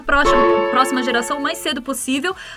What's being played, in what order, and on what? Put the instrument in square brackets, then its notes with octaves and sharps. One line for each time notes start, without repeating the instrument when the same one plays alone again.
[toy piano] F4 C6 C#6 [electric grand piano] A4 C#5